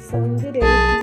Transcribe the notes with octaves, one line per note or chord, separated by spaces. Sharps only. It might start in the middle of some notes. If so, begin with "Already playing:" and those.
A#2
B1 G#4 A5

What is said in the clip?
são direitos